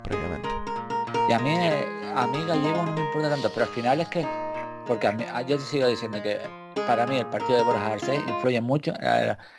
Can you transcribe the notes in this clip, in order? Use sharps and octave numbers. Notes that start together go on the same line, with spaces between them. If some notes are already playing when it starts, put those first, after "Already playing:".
Already playing: A#2
G#3 G#4
G#3 A#4
A#4
A#2
A#4
A#2
A#4
G#3 A#4
G#3 G#4
G#2
A#4
G#2 G#4
C4
G#3 D#4
F4
G#4
G#3 A#4
G#2
G#2 G#4
G#3
A#2 D#4
A#2
G#3
F3
A#2
A#2
G#3
F3
G#3 G#4
A#2
A#2 A#4
A#4
G#3 G#4
G#3 F4
D#4
F4